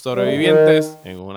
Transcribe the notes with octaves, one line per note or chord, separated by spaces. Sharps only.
G3
A3
G#2
D#3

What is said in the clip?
sobrevivientes en un